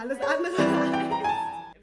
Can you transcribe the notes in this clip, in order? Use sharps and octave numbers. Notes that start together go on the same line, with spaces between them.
C#5
E3 G3 C4 D5
D5
G5
A#5
G#5
A5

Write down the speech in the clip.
Alles heißt, andere heißt.